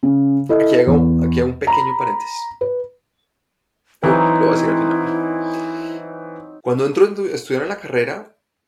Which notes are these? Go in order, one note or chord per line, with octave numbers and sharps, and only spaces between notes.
C#3
E4 A4 D#5
E2
A#5 B5
B4
E3 F#3 C4 D#4 E4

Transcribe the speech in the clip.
aquí, hago, aquí hago un pequeño paréntesis, o lo voy a decir al final. Cuando entro a estudiar en la carrera,